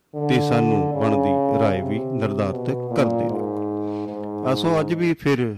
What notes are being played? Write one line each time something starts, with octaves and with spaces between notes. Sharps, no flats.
D3
C#3
C3
B2
A#2
G#2
G#2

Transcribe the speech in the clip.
ਤੇ ਸਾਨੂੰ ਬਣਦੀ رائے ਵੀ ਨਿਰਧਾਰਤ ਕਰਦੇ ਰਹੋ ਸੋ ਅੱਜ ਵੀ ਫਿਰ